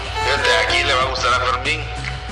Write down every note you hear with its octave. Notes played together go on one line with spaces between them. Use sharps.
A4
B4
F4